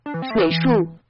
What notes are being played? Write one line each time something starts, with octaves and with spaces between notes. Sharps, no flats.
D4
E3
C4
A3
E3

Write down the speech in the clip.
水术，